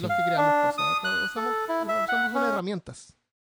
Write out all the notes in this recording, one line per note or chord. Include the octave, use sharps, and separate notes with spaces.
F5
D4
D#6
F#6
A4
E4
E5
F#5
C#4